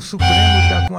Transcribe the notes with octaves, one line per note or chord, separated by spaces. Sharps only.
F2 F#5 G5